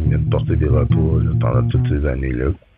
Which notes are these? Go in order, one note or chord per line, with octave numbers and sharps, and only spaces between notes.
A#2 D#3
A#2
A#2
A#2
A#2 E3
A#2
A#2
A#2
B2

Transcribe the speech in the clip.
me vient de porter des repas là, pendant toutes ces années-là.